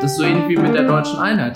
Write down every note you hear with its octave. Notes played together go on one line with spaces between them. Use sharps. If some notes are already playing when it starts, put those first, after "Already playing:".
Already playing: G4
D2 D3 F4
D4
D2 D3 G3
A#3
C4
D2 D3 D4